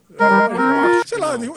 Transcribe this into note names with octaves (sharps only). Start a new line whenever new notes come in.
G#3 A#4
G3
G#3
A#3
C4 A#4
C#4
F4